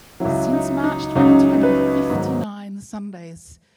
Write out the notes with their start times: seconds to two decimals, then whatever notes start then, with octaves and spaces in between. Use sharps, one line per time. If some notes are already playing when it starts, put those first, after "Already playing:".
0.20 C#2 C#3 F#3 E4
0.53 D#4
0.83 D#4
1.16 C#2 C#3 F#3 D#4
1.63 B4
2.10 G#2 D#3 F#3